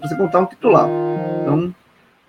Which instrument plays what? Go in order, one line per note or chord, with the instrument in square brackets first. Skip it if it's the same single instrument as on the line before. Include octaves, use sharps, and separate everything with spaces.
[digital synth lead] F5
[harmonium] D#3 D#4 [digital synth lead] F4
[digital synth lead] F3